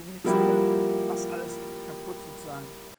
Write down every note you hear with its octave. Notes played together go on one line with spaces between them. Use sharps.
F3 G3 A#3 E4 F#4 G4